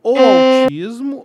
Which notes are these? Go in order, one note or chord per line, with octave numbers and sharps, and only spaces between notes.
C4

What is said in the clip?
ou autismo